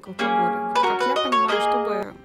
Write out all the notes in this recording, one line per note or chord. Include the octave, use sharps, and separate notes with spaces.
A#3 C#4 G#4
B4
C#4 F#4 A#4
B4
D#5
C#5
A#3 E4 G#4 D#5